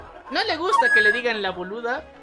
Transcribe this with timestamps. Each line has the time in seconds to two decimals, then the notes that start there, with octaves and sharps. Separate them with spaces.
0.70 C#6
0.77 A#5
0.83 G#6